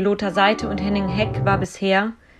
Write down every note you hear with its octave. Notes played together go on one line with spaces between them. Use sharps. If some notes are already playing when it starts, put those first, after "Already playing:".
D4
D6
F#4
D#2
A#3
B5
C2
A2
C3
D2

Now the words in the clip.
Lothar Seite und Henning Heck war bisher,